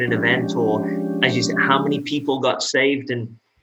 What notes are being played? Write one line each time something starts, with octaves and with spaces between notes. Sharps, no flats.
F3 G#3 C#4 D4 G4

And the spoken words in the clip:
an event, or as you said, how many people got saved, and